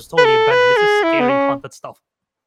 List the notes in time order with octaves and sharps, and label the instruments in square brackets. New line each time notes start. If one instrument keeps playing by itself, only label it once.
[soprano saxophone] B4
A4
B4
G#4
E4
B3
C#4